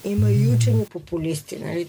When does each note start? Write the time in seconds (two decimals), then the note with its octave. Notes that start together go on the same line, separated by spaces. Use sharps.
0.18 G2
0.22 A2
0.36 C3
0.50 A#2
0.64 A2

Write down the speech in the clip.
Има и учени популисти, нали?